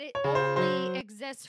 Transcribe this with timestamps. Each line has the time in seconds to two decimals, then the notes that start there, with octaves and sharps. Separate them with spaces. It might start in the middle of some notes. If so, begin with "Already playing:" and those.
0.15 C#5
0.24 C#3
0.35 C5
0.56 F#3 C5